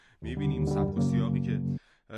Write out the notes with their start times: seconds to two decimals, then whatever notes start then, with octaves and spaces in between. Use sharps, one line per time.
0.22 D#2
0.37 D3 G3
0.52 D#2
0.67 D3 G3
0.83 F#2
0.97 C#3 F#3 A#3